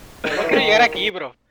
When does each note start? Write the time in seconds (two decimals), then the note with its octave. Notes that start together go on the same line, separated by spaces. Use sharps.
0.24 D#3
0.31 D3
0.37 F#3
0.43 E3
0.50 D#3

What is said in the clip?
no quiero llegar aquí, bro.